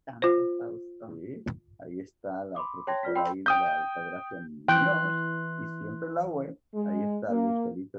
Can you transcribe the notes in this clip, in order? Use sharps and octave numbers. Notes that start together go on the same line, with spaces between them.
F4 C5
B5 C6 D6 D#6
C#5 G5 A5 C6 G#6 A#6
F4 D5 F6 B6
G5 B5 C6 E6 G6
G5 D#6 G6
E3 G5 C6 F#6
G#3
A#3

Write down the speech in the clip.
tanto, Fausto. Sí, ahí está la profesora Hilda Altagracia Muñoz y siempre la web, ahí está Luis Felipe